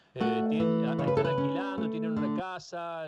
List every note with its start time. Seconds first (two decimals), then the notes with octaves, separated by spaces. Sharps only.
0.20 A3 F#4
0.60 E3
0.98 C#3 C#5
1.08 B4
1.17 A4
1.25 B4
1.38 C#4
1.78 A3
2.17 D3